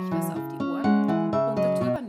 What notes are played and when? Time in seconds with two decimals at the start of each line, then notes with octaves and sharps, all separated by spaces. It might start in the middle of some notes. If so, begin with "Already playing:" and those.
Already playing: F#3
0.11 E3
0.36 C#3
0.60 C#4
0.84 G#3 F#5
1.08 E3 F#5
1.33 C#3 E5
1.56 F#3 D#5
1.81 B2